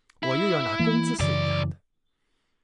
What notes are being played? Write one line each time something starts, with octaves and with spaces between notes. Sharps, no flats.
E4
E3 A#3
C2 F#2 C#3 E3 D5